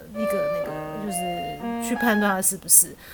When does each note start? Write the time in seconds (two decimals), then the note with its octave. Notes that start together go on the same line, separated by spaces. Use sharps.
0.17 D5
0.68 D#3
1.10 F5
1.61 A#3
1.99 G#5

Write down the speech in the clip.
一个那个，就是去判断他是不是，